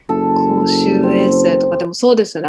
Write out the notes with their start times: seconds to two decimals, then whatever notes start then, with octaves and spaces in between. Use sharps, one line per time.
0.09 F#1 A4
1.03 C4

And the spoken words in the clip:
公衆衛生とか。でもそうですよね。